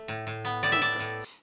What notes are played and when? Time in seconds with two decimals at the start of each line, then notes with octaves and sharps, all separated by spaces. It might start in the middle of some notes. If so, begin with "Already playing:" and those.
Already playing: A3
0.08 A2
0.27 A2
0.45 B3
0.63 A2 D5
0.72 E5
0.81 A3 D5
1.00 A2